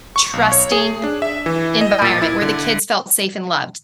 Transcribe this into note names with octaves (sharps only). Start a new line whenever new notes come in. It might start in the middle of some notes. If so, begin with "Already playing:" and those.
C#6
B1
C#5
G#4
D4
E5
E3
D#5
A#2
E4
D3